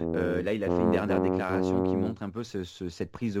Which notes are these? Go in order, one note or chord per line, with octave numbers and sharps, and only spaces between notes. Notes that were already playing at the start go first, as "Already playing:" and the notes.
Already playing: E2
F2
F#2
F#2